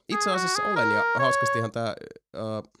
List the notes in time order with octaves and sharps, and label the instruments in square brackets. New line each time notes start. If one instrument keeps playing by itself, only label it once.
[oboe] G#4
F#4
G#4
A#4
C#5